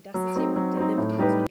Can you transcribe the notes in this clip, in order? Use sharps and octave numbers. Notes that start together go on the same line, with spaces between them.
F#3
C4 D#4
F#3
C4 D#4
A2
G3 D#4 G4 B4